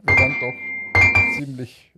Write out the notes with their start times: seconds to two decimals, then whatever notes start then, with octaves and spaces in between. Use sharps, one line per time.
0.08 C7
0.17 D7
0.95 C7
1.01 D7
1.15 D7